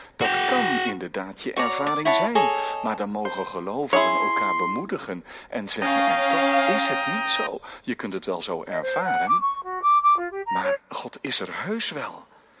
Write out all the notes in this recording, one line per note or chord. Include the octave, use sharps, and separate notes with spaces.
F#4 G5
F#4 C#5 D5 A#5
D5
E4 C#5 F#5 A5
G#4 A4 C#5 D#5
C5
E4 G#4 C#5 C6
C#4 F5 G5 A#5 D#6
D#5
C5
F#5
D6
C#6
F#4
D6
D6
F4
G4
A#5
C#5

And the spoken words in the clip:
Dat kan inderdaad je ervaring zijn. Maar dan mogen gelovigen elkaar bemoedigen en zeggen, en toch is het niet zo. Je kunt het wel zo ervaren, maar God is er heus wel.